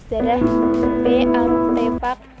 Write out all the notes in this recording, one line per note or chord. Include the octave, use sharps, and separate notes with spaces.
B3
A2
B3
B3
B3
E4
E4
B3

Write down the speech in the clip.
sejarah B. Artefak